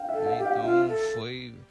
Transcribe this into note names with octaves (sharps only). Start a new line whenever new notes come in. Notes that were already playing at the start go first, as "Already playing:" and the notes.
Already playing: F5 G5
E5
A4
F5
G4
F5
F4 E5
A4